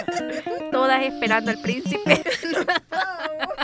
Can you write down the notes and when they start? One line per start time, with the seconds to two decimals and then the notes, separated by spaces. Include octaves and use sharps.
0.08 F4
0.19 B3 D#4
0.46 F4
0.60 D#4
0.72 D4 F4
1.26 G#3
1.46 G#3
1.66 F#3
1.86 F#3
1.95 G#4
2.06 F3 D#4 F#4